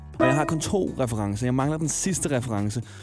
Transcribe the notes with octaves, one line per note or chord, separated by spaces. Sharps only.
E4 D#5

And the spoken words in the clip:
Og jeg har kun to referencer. Jeg mangler den sidste reference.